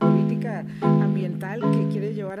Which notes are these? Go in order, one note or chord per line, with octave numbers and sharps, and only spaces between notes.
D#3 G#3 B3 F4 G#4
D#3 G#3 B3 F4 G#4
D#3 G#3 C#4 G#4